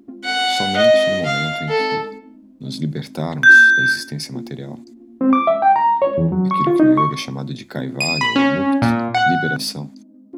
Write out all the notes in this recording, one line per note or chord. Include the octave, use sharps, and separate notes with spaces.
F#5
D#5
F5
A4
G6
C4
D6
E5
G5
A#5
C#5
E2
F#3
C#6
F4
D#4
C#6
D#7
B5
C#4
A#2
F#5